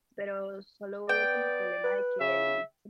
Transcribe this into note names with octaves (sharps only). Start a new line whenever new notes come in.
B3 D5 G5
B4
C#3 E5